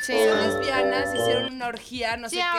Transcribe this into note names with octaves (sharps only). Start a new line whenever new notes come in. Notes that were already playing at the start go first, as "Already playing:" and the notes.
Already playing: A6
A2
G2 E6
G2 A6
G2
A#2 G7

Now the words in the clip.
sí, son ah. lesbianas, hicieron una orgía, no Sí, sé qué.